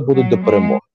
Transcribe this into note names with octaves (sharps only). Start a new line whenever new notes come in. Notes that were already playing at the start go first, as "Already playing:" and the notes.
F#3
G#3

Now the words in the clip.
будуть до перемоги.